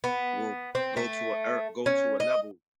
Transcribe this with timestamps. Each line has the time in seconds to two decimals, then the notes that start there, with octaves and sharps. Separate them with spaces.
0.04 B3
0.75 C4
0.97 A3
1.86 C#4
2.20 D#5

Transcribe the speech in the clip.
will go to a er, go to a level